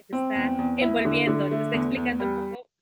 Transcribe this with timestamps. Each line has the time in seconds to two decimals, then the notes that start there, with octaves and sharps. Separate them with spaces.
0.13 C4
0.35 E2
0.59 E2
0.81 E4
1.05 D3
1.27 D3
1.51 A3
1.74 E2
1.97 E2
2.20 G3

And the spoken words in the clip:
te está envolviendo, te está explicando un poco